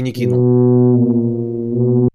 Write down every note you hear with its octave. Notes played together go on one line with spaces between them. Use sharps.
B2
A#2
B2